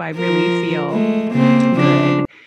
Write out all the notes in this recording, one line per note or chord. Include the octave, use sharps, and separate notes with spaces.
F3 A#4
G#3 A3
C#3 A#3 C4
C#3 F3 D4